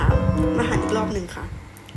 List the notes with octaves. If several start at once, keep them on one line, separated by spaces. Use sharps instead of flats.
F#2 C5
D#3
B4
D#3
F#4
F#2